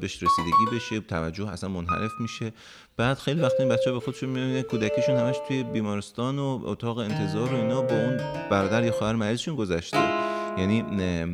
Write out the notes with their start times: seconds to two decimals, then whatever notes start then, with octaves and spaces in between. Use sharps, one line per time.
0.26 C#6
0.38 B5
0.52 C#6
0.66 B4
1.89 D#6
3.38 C5
4.01 A4
4.70 D4
7.09 D#3
7.46 C3
7.89 D3
8.19 D#4
8.34 E3
8.61 F3
9.93 G#3 E4 F4